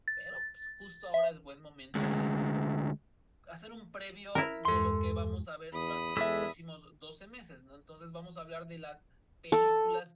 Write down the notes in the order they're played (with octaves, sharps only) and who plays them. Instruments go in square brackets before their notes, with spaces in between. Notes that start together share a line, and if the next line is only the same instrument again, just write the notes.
[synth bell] A6
E5
[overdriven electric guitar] D2 G#3
[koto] E4 A#4
[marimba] E2 G2 G#3 [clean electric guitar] A4 C6
[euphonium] E2 [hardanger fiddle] B5 D#6
[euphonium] E2 [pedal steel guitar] G#3 A4 E6 [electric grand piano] E5 B6
[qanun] A4